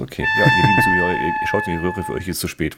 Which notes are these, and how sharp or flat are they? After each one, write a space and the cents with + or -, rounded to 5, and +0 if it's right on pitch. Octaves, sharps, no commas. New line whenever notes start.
A5 +5
A5 -35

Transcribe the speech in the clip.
Okay. Ja, ihr lieben Zuhörer, ihr schaut in die Röhre, für euch ist es zu spät,